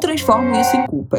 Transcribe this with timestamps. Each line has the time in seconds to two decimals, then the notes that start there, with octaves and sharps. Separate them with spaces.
0.12 F#2 C#4 C5
0.51 F#5 G5 A#5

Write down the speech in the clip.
transformo isso em culpa.